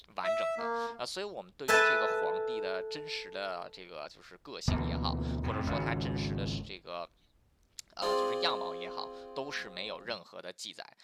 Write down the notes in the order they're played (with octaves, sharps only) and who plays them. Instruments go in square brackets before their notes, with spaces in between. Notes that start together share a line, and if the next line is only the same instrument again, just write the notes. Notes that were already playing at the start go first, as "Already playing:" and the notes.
[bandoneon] E5
A#3
[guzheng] A4 B4 E5 G#5 A5
[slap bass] D2 B2 E3 A#3
F2 A2 C3
G#1 C#2
[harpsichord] C4 F4 G#4 D5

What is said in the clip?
完整的啊，所以我们对于这个皇帝的真实的这个就是个性也好，或者说他真实的是这个。啊，就是样貌也好，都是没有任何的记载